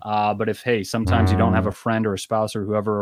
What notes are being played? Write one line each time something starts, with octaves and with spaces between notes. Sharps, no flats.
F#2